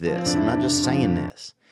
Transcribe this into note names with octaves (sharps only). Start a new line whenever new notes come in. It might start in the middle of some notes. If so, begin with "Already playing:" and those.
F3
C4
F2 D4
E4
C3 D4
F2
F3
F2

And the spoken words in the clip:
this. I'm not just saying this.